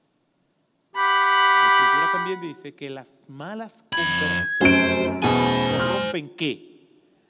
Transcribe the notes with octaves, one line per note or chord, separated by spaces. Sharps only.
G4 F#5 B5
F2 B5 G#6
F1 F#2 C#4 C5 D7
E2 B2 C5 G#5
B5
C6 F6